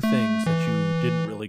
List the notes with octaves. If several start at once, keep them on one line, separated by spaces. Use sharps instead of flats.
A3
E3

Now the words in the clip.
things that you didn't really